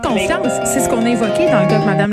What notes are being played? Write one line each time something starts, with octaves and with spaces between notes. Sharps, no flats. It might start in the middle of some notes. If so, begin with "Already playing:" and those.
Already playing: A#3
G3 D#5
C3
C3 F5
A#3
F3
C3
F5
F3
D#5
G#3
D#3 C#5
D#3
G4
D#3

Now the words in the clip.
ben, confiance. C'est ce qu'on a évoqué dans le cas de Madame